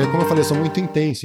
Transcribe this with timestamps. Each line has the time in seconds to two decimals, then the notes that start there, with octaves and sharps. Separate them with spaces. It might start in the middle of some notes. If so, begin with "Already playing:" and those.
0.03 G2 A#4
0.20 G2
0.26 C5
0.36 D#3
0.54 G3